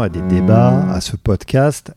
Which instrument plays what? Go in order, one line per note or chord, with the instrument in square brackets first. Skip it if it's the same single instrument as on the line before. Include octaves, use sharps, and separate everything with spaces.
[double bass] F#2 F#3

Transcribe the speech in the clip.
à des débats, à ce podcast.